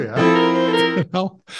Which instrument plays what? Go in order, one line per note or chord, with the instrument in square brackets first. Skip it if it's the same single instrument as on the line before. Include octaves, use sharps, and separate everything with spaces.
[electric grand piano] F3 C4 E4 [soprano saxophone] A4
[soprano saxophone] A#4
C5
A4
A#4